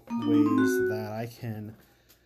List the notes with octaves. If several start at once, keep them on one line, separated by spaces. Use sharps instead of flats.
A#3
D4
D#4
C4
F#4